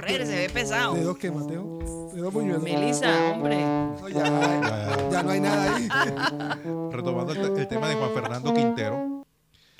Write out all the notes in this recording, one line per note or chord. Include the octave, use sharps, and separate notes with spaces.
D3
C#3
D3
E3
D3
D3
E3
D3
D3
C#3
D3
C#3
D3
E3
F3
G3
A3
A#3
C#4